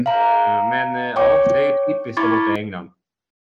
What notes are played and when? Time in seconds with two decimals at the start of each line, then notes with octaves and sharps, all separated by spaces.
0.06 F5 A#5
1.16 C#5 G5 C#6 D6
2.17 E4 B5 C#6 D6 G#6 A6